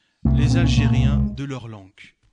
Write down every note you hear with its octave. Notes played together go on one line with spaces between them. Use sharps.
C2 A3
A#2 A#3
C4
C2 C#4
A#3
A#2 A3
C2
G#3